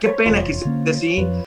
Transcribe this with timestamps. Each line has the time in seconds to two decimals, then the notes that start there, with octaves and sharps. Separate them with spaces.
0.06 C5 C#5
0.26 F1 E2 F4 A#5
0.65 D3 A#3 C#4
1.17 F2 F3 B4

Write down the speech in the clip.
Qué pena que sea así.